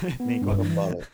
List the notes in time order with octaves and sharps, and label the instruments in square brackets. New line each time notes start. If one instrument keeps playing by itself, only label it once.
[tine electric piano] B3
G2
E3